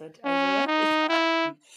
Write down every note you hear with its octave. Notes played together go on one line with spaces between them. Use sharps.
C#4
D#4
E4